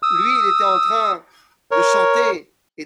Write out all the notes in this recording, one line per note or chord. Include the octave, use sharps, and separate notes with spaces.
D#6 E6
A#4 C#5